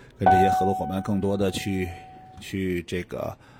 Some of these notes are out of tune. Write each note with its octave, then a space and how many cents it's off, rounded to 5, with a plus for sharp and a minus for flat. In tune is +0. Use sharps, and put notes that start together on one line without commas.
F#5 +20